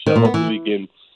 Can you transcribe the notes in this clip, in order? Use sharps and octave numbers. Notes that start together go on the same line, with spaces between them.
D#3
A#2
B3
E3